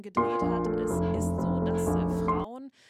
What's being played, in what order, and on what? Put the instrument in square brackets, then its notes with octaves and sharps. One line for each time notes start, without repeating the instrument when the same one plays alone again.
[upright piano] A#2 C6
A#1
A3
F1
F1
F1
A3
A#1
A3
C6